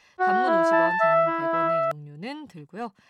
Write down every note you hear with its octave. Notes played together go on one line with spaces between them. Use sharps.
F#4
E4
A5
E5
E4
E5